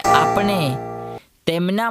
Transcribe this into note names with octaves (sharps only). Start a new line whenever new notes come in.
A#1 A#2 G3 D4 G4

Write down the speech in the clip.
આપણે તેમના